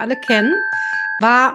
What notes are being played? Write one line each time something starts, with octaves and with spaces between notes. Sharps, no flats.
A5 A6
G6
A5 G#6
A5 G6
A5 G#6
A5 G#6